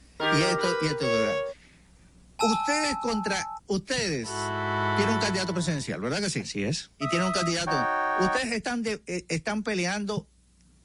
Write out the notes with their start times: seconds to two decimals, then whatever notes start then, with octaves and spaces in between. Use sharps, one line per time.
0.20 D#3 G4 A#4
0.60 B4
1.02 C#5
2.39 G#5 A5 E6
4.26 G#2 E4 F#4 A4 B5
7.01 E5 D#6
7.67 D#4 F#4 C#5 G5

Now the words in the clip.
y esto, y esto, ustedes contra, ustedes tienen un candidato presidencial, ¿verdad que sí? Así es. Y tienen un candidato. Ustedes están de- eh, están peleando,